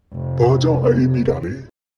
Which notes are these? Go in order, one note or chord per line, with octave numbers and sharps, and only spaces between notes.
F1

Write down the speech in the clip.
ဘာကြောင့်အေးမိတာလဲ